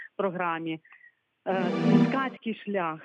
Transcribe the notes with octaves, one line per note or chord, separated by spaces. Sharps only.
E3 G3 A#3 B3 D5